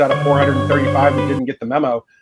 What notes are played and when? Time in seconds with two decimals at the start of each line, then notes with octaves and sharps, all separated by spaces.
0.11 D3 C#5
0.31 G2
0.42 C#5
0.52 G2
0.72 G4 C5
0.87 C#5
0.92 G4
1.03 C5
1.13 D4
1.18 B4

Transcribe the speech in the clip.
out of 435 that didn't get the memo